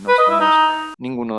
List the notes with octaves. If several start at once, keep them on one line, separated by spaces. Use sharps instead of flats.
B4
D#5
E4
D#4